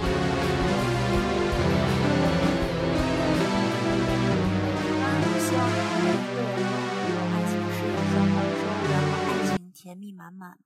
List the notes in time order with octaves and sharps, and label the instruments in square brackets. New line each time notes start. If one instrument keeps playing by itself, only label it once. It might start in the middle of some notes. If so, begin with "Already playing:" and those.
Already playing: [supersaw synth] F2 C#3 F3 F#4
F#4
B2 G3 F4
F2 C3 E3 G3
D4
F2 C3 E3
D#4
B2 G3 E4
G2 D#3 F#3
D#4
G#2 F3 E4
F4
B2 G3
F#4
G#2 F3
G2 E3 G3
F#2 D3 G3 F#4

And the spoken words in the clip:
我希望你们每一个人都能够爱情事业双丰收，然后爱情甜蜜满满。